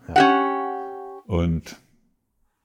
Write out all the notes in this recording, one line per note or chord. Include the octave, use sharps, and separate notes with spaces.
C#4 G4 F#5